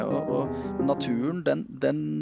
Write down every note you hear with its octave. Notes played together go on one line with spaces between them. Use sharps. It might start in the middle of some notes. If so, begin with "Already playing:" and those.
Already playing: G3
D#3 D#5
C3
E2
G3
F3
C#3